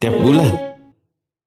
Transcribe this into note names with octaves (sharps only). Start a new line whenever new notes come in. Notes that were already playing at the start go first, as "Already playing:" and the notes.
B3
G#3
C4
A3
C#4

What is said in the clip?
Tiap bulan.